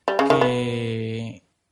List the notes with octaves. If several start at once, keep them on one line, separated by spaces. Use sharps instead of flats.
G3
C#3
D#3
B3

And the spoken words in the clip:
que